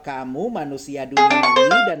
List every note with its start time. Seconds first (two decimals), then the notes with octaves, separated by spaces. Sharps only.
1.17 G#4
1.30 D4
1.43 C#6
1.56 C5
1.71 F5